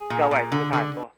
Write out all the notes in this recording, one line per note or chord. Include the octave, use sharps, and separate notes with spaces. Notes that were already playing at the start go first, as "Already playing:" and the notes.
Already playing: G#4
A#2
A#2
D3
D3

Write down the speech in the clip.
各位是不是差很多？